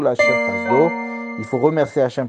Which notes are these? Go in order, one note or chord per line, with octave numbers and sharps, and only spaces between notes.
A#3 D5 C7
C#5 F#5 A#5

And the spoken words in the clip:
la chef Chasdo, il faut remercier Hachem